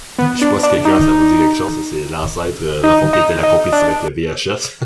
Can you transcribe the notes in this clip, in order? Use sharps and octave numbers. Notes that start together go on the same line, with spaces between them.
B3
D4
D4
D#4
D#4
D#4
D#4
D4